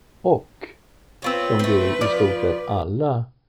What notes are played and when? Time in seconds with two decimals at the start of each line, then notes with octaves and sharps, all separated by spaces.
1.22 C4 F4 B4 C#5
1.59 A3 C4
2.01 F3 F4 D5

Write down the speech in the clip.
och, som det är i stort sett alla